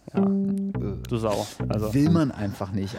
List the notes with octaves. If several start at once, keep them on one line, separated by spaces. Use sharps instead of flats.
G3
B1
B1
G2